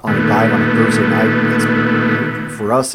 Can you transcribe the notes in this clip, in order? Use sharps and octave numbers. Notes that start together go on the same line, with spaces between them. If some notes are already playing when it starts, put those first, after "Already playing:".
A#2 D#3 A3 B3